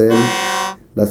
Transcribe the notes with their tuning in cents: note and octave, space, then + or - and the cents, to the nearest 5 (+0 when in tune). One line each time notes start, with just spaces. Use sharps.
G3 -40 F#4 +0 C5 +0